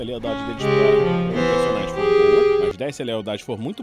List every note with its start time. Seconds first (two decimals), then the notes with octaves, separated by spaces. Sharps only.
0.23 C#4
0.60 C#3 G#3 G4
1.03 F3
1.34 E3 B3 C5
1.94 G4 G#4